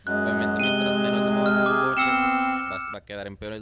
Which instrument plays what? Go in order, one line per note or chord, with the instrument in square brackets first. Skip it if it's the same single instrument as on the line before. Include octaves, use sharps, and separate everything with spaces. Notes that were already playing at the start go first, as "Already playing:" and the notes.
[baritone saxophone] F#2 [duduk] G#3 [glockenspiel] F#6
[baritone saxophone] C3 [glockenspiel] D#7 G7
[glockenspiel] F6
[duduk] G#4 [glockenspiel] D6
[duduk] B3 [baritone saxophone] C4 [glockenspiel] E6 C#7 E7